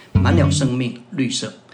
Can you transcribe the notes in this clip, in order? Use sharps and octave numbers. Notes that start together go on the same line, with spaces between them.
F#2 A3
B3
D3
C#4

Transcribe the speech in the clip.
满了生命绿色，